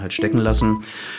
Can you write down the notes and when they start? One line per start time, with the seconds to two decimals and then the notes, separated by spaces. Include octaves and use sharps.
0.19 E4
0.48 A#1
0.61 B5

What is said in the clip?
halt stecken lassen.